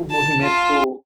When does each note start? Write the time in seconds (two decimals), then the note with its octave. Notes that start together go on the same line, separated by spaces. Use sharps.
0.10 A5
0.42 F4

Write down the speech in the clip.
o movimento que o,